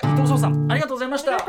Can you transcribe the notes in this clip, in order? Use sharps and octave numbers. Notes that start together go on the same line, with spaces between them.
A#2 D3